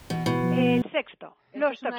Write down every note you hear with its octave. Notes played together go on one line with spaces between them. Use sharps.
B2 E3
B2 E4
F3
B3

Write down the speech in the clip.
El sexto, los es un tóxicos.